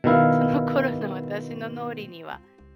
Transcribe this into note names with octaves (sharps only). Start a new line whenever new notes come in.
B2 D#3 E4 F5